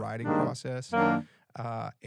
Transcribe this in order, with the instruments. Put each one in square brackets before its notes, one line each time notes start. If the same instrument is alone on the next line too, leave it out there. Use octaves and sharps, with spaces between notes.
[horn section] G#2 D#3 G3 A#3 D4
F#2 D#3 F#3 A#3 D4